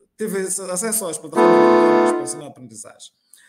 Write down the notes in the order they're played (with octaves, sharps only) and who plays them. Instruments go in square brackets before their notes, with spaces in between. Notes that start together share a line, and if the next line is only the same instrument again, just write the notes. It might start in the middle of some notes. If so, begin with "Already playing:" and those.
[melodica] A3 B3 [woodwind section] D#4 F4